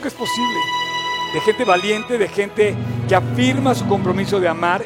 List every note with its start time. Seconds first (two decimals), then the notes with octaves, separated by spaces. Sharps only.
0.20 B5
1.65 D#6
2.54 F#2 A#2 C#3 G3 A#3 B3